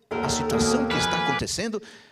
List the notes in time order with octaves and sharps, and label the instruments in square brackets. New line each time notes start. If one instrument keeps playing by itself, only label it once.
[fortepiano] D#2 F#5 E6 [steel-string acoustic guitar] D#4 A4 A#4
[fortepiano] D#2 B2 D#6 [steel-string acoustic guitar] A#3 [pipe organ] A#4
[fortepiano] F2 [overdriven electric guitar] B4 [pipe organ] G#5 D6 F6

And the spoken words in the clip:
a situação que está acontecendo,